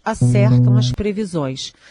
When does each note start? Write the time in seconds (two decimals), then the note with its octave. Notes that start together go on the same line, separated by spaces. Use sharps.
0.22 B2
0.51 B2